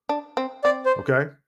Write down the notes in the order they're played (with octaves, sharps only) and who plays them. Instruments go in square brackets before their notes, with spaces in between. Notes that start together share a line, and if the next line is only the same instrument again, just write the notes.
[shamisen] D4
C4
[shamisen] C4 [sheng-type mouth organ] D5
[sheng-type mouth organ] C5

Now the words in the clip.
Okay?